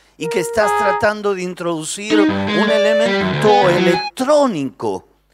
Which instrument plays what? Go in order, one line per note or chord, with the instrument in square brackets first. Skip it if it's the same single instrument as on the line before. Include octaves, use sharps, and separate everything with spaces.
[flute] A#4
[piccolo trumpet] G#4 [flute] A#5
[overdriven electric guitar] D#4
G2
G#3
D5
G3
F#2
D2
B3
D2
F#3
G#5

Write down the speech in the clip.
y que estás tratando de introducir un elemento electrónico